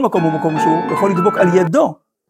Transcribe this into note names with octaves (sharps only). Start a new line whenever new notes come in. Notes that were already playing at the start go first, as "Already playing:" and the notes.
G2 G#5
G#5
D3 F#3 A#3 A5
C6
D2 B5
E6
D3 F3 F#6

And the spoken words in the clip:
מקום ומקום שהוא יכול לדבוק על ידו